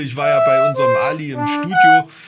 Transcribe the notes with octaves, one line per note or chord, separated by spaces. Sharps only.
E5
C5
D4
F#5